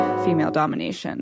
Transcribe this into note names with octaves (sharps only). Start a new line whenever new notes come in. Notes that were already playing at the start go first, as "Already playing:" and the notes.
Already playing: G#2 F#3 B3